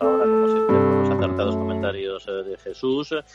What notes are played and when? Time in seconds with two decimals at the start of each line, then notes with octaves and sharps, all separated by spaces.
0.01 C4 A4
0.21 A3
0.69 G2 C3
1.19 F#2
1.42 A3